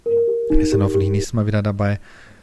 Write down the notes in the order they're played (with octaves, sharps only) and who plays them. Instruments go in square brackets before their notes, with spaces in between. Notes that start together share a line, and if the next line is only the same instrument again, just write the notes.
[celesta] A#4
G4
D#4
G4
G4